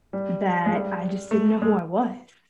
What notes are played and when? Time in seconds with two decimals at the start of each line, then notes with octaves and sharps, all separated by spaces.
0.13 G3
0.66 G#3
0.72 G3
1.31 A3
1.62 G#3